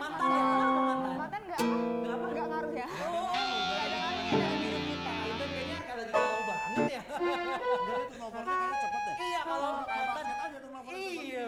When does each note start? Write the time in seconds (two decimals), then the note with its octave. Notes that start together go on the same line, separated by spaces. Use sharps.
0.20 C4 C#6
1.58 F3 A#3 E4 B4
3.35 F2 F5
4.32 D3 G3 A4
6.14 B4 C#5 D#5 A5
6.76 A#2 D3
7.18 F4
7.62 B4
8.33 A#3
8.46 F#4
8.72 G#5
8.91 G#5
9.20 B5
9.45 E4
9.60 C#4
9.88 G5
10.24 G#5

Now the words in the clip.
Mantan ya? Kenapa mantan? Mantan nggak apa? Nggak apa? Nggak ngaruh ya? Nggak ada ngaruh, Nggak ada ngaruhnya dalam lagi. hidup kita. Kak Intan kayaknya kayak lagi galau banget ya. Enggak dia turnovernya kayaknya cepet deh. Iya kalau Udah kayak mantan aja turnovernya cepet Iya gitu ya.